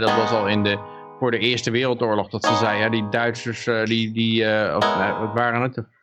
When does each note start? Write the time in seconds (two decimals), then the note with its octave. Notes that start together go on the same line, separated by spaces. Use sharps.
0.07 D#3 G#3 B3 D#4
2.44 B3 D#4 G#4 C#5
4.81 G#3 B3 E4 A#4 C#5